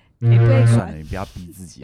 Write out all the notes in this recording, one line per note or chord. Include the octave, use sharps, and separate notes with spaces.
A#2